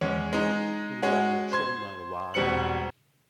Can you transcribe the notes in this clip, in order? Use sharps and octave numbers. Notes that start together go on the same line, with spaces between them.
E2 G#3 C#4
G#3 D#4
G#3 C#4 F#4
C5 C6 G#6
E1 B2 G3 C4 C#7 F#7